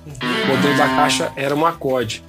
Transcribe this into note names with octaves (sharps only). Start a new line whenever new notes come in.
B2
A3
G2
F#2
C3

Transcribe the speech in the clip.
Uhum. O modelo da caixa era uma COD.